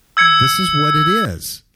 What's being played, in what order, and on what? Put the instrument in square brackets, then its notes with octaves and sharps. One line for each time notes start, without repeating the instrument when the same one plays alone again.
[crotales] E6 G#6 C#7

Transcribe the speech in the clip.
Mm-hmm. This is what it is.